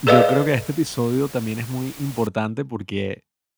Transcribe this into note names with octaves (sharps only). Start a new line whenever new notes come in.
G#4 A4 B4 D5 D#5 F5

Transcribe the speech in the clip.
Yo creo que este episodio también es muy importante porque